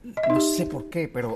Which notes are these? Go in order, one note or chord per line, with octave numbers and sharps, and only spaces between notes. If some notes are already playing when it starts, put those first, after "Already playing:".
D#5
E5
D#4
G4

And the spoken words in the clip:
no sé por qué, pero...